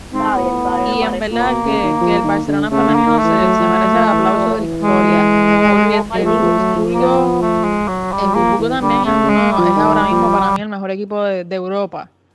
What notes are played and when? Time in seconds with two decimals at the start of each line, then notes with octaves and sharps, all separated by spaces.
0.13 G#2 C4
0.36 A2 B3
1.30 A#2 A#3
1.47 B2
1.66 C#3
1.83 D#3
2.01 F3
2.24 D#3
2.48 D3
2.71 C#3 A3
2.88 D3
2.95 A#3
3.06 D#3
3.19 A3
3.24 E3
3.42 F#3
3.60 F3
3.77 F#3
3.94 F3
4.12 E3
4.35 F3
4.59 E3
4.82 G#3
6.14 F#3
6.23 F3 A3
6.42 F3
6.59 F#3
6.76 F3
6.94 A#3
7.17 B3
7.42 A3
7.64 G#3
7.88 F#3
8.12 G3
8.23 F#3
8.35 F3 A#3
8.59 E3
8.82 D3 G3
9.05 C#3 A3
9.23 C#3
9.30 G#3
9.52 G3
9.58 F3
9.76 D#3
10.11 F3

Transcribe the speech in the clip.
Está bien, está bien. Y en verdad que, el Barcelona femenino se, merece el aplauso de la historia, porque el Wolfsburgo el Burbuco también es uno, es ahora mismo para mí el mejor equipo de, Europa.